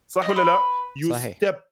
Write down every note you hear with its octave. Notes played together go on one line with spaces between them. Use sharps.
D#5
C5
B4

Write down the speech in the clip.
صح ولا لا؟ يو ستيب